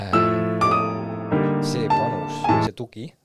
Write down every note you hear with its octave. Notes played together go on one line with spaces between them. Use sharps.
A2 F3 A3 E6
D6
D#6
D3 G3 A#3 D#4
A5
G#5
A2 E3 G#3 A5